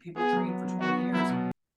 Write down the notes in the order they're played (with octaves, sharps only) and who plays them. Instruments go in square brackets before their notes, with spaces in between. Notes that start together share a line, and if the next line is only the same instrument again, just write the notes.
[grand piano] B3 [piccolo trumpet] G#4
[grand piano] F#3
B3
F#3
[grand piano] B3 [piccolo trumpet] F#4
[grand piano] B3
[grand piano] F#3 [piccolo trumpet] E4
[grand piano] B2